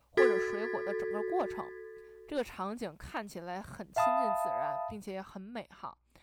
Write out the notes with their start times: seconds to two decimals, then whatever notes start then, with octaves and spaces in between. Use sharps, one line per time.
0.17 F#4 A4 G#6 A6 B6
3.96 E5 F5 A5 B5 D#6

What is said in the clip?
或者水果的整个过程，这个场景看起来很亲近自然，并且也很美哈。